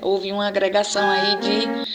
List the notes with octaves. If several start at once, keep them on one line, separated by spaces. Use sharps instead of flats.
G4 G#5
A#3 C#4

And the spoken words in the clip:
Houve uma agregação aí de